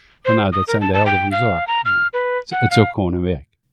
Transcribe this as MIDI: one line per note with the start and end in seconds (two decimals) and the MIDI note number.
0.26 0.43 72
0.52 0.64 87
0.68 0.78 70
0.81 0.90 81
0.93 1.03 81
1.06 1.30 79
1.32 1.67 77
1.67 1.81 82
1.85 2.07 89
2.13 2.38 71
2.52 2.68 78
2.71 2.90 77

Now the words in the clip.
van, nou, dat zijn de helden van de zorg. Ja. Het, het is ook gewoon hun werk.